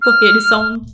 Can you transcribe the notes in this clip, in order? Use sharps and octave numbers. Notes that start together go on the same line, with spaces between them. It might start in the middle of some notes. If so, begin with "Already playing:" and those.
F6